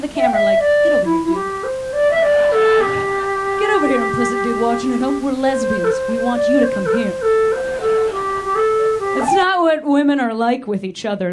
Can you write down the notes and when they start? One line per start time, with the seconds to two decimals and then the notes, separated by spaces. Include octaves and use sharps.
0.16 E5
0.24 G5
0.34 E5
0.59 D5
1.05 E4
1.24 E4
1.34 G4
1.63 C5
1.93 D5
2.11 E5
2.22 D5
2.52 A4
2.80 G4
5.45 C5
5.84 A4
5.90 C5
6.34 D5
6.63 C5
6.86 A4
6.93 C5
7.22 A4
7.52 C5
7.81 A4
8.11 G4
8.45 G4
8.55 A4
8.99 G4
9.20 A5
9.28 G5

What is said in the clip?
the camera like, "Get over here, dude." Get over here, implicit dude watching at home. We're lesbians. We want you to come here. That's not what women are like with each other.